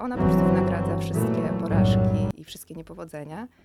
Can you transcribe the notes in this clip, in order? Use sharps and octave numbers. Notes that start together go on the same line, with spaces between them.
G1 E3 F#3 C4
A#2 E3 F#3 A3
B1 F#2 A2 F#3 G3